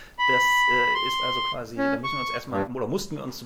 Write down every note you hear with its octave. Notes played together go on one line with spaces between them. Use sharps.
B5
C6
C#4
C#6
G2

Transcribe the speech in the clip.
das äh, ist also quasi, da müssen wir uns erstmal, oder mussten wir uns zu